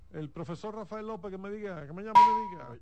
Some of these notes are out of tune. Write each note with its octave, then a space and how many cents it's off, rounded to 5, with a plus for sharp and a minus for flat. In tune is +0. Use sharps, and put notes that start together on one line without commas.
B5 -40